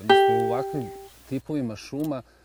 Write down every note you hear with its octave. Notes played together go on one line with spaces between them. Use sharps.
G4